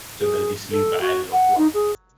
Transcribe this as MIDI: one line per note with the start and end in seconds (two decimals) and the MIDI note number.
0.20 0.51 68
0.71 0.99 69
1.01 1.21 66
1.32 1.55 78
1.57 1.67 63
1.74 1.91 68